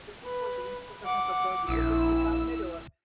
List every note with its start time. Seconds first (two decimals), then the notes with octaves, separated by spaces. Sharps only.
0.24 B4
1.03 F#5 D6
1.69 A#1 E4 E6